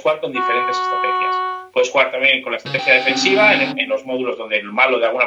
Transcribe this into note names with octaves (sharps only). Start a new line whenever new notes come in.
F#4
C#3
D3 G5
C4 C#4